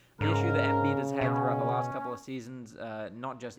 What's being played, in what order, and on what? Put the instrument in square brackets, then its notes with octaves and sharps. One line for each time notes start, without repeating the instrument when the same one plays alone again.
[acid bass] G#2 [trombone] C#3 [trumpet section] A#4
[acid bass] B2 [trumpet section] C#4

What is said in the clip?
the issue that Embiid has had throughout the last couple of seasons, uh, not just